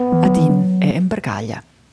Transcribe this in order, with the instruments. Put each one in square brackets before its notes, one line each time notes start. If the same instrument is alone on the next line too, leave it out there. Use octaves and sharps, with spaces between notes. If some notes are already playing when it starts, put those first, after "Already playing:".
Already playing: [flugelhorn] B3
[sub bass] E3
F#3
E3
F#3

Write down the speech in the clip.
ad in e in Bergaglia.